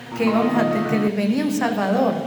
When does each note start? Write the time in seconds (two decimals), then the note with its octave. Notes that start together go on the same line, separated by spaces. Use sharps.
0.12 A#2 A#5
0.26 D#4 C6
0.41 D#3 D#5
0.56 F4 D#5
0.71 A3 D#5
0.85 D3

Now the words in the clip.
que íbamos a que venía un Salvador.